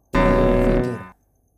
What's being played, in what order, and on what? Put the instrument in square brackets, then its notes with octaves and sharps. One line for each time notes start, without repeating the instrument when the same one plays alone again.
[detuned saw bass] D#1 [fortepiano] F#2 [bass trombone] B2 [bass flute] C#5